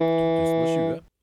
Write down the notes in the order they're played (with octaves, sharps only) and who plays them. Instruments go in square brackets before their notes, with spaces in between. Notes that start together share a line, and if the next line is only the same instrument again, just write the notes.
[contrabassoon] E3